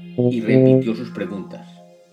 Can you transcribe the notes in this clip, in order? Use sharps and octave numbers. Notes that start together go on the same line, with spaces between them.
B2
C3